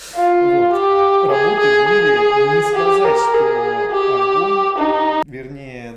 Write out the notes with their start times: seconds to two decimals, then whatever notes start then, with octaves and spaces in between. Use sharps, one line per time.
0.15 F4
0.73 G4
1.31 G#4
1.59 G#4
1.88 G#4
2.75 G4
3.04 A#4
3.34 G#4
3.91 G4
4.78 D#4